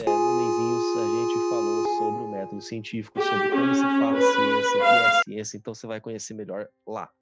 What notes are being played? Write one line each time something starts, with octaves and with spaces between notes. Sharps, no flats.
F4 G#4 G#5
G4
C#4
B4
F5